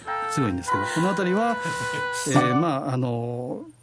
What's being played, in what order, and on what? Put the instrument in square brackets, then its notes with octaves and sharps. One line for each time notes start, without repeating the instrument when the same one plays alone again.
[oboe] A4 [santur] F5 G5 A#5
[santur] F4 A#5 B5 [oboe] B4
[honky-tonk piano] D3 F#5 D6 [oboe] D5